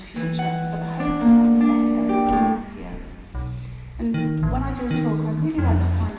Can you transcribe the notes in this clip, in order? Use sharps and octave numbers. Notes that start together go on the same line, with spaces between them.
E3
F#5
D4
A#3
D4
G4
A2
B1
D#3
A1
D#3
F2